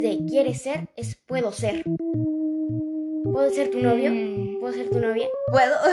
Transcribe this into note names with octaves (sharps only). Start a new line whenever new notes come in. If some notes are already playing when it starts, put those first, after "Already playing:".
Already playing: D#4
E3
C3
E3
A2
E3
A2
E4
E3 E4
E4
A#2 D#4
A#2
A#2 G4
G#4
G4
A#2
A#2
A#2 G#4
A4
C5
C#5
A#2 D5
D#5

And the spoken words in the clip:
de quieres ser, es puedo ser. ¿Puedo ser tu novio? Mm. ¿Puedo ser tu novia? puedo,